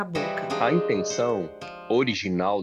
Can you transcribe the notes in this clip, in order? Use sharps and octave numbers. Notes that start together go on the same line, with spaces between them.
E3 F3 G3 F#4 D#5 E5
F3 G#3 D4 D#4
C5 F#5
F3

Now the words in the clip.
a boca? A intenção original